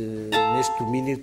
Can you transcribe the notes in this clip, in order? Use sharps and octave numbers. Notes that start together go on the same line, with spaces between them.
A4 F5 A5 A#5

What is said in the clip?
neste domínio de